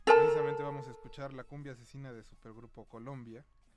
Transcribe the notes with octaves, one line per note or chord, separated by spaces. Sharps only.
A4 A#4 A5